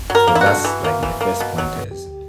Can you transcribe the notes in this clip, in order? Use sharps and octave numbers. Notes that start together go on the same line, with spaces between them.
F#3
A#4
A#3
E4
F#4
D3
E3
A#3
E3
A#3
B2
F#3